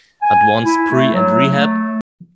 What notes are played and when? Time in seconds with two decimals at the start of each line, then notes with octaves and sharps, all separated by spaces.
0.22 G#5
0.65 E4
0.91 A3
1.13 F#3
1.55 A3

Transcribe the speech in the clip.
Advanced Pre- and Rehab.